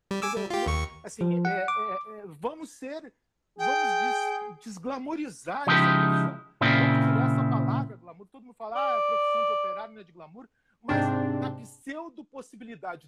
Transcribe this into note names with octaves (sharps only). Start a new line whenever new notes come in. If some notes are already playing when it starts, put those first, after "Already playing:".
G3
G#5 D6 E6
G3
F4 G4
D#2 C#6
F3
F#5
D6
G#4 G5
C#3 F3 G#3 D#4 E4 G4
A#2 C#3 C4 E4 F4
D5
G#2 C3 C4 D4